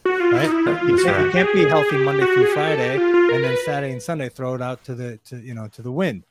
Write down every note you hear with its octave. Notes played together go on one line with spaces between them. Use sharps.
F#4
F4
E4
D#4
E4
F4
F#4
G4
F#4
G4
G#4
G#4
G#4
G4
F#4
G#4
G4
A4
G4
F4
F4
A#4
B4